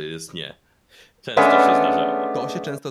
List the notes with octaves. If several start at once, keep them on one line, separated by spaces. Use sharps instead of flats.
G#3 A3 B3 C#4 D4